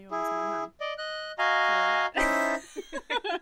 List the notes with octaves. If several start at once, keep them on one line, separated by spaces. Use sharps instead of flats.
E4 G#4
D5 D#5
D#5 F#6
F#4 D#5 F5 G#5 A#5
C#4 D#4 E4 C5 E5